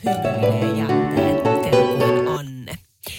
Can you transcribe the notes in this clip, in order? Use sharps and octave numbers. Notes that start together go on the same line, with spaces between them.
G3 D5 F#5
C#5 E5
A2
B4 D5
A3 E4
D3 F#4
C#4 E4 G4
C#4 F#4 A4
B2 G4 B4
B2 A4 C#5